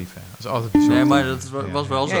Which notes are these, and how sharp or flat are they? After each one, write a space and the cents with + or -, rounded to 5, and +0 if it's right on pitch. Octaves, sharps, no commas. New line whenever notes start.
D4 +10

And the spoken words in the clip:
lief, hè. Dat is altijd bezorgd. Nee, maar dat wa- ja, was wel Ja, zo.